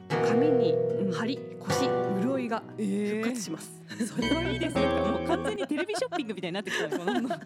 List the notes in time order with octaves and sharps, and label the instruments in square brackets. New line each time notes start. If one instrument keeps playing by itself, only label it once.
[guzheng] B2 E3 A#3 F#4 D#5
B2 F3 G3 F#4 D5
[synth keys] B1 B5 G6 C#7
E2 C4 C#5 C#6 D6 G6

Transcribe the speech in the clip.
うん髪にうん。張り腰潤いがえ復活します、 それはいいですね。もう完全にテレビショッピングみたいになってきたねこの